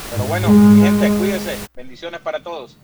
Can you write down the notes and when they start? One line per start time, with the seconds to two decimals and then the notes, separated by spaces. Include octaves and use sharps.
0.11 G#2
0.44 G#2 G#3